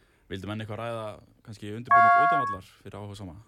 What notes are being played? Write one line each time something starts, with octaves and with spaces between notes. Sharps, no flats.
F5 C#6 G#6